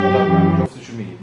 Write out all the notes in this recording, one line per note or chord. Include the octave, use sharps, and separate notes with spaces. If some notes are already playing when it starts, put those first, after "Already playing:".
Already playing: G2 F#3 G4
F#2 E3